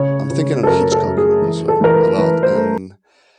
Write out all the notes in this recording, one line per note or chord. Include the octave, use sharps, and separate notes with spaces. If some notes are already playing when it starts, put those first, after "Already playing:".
Already playing: C#3 C#5
C#3
A4
F#2 A#4
A4
F#2
G#4
E3
A4
E3 A#4
B4
E3 B4
C5
A3